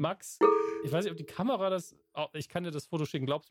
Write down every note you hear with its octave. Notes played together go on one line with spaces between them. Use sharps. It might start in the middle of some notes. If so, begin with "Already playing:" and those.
E4 G#4 A4